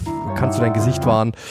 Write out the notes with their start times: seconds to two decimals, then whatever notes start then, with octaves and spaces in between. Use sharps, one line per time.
0.06 D4 E4 A#5 C7
0.27 G2 G4 C#5 A5
0.42 D#4 E5 F#5 G5 A#5 D6
0.59 D5 F#5 G5 C6 E6 A6
0.78 F2 C#3 F3 C4 F4
1.02 F#3 B3 G#5 D#6